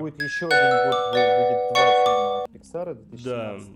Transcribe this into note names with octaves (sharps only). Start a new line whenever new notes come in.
G#6
B4 D5 F#5 F#6
E6
D6
B4 D5 F#5
B4 D5 F#5 C#6
D6